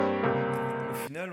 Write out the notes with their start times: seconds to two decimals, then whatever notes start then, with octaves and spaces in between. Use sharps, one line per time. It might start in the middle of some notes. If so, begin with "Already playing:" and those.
Already playing: G2 G3 A#3 C4 G4 C#5
0.23 C#2 C3 G3 A#3